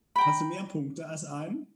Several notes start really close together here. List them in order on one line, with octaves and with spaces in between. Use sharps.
B5 G5 A#5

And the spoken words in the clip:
Hast du mehr Punkte als einen?